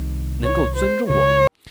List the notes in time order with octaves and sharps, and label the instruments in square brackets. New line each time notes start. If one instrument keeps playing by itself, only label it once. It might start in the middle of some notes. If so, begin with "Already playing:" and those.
Already playing: [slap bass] C2 C3 D#3
[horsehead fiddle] C#5
C5
[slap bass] C#2 C#3 F3 G#3 [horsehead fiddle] C#5